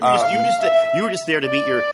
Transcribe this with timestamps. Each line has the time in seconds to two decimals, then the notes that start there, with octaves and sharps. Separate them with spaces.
0.22 F5
0.63 E5
1.46 D5